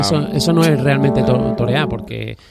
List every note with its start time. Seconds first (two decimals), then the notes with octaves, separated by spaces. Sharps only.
0.13 G3 A3
0.84 G3 A3
1.55 F#3 G#3